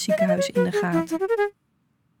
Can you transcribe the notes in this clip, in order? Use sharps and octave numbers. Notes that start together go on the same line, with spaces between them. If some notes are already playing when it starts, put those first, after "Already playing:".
D#5
E5
D#5
C#5
B4
G#4
E4
E4
G4
A#4
G#4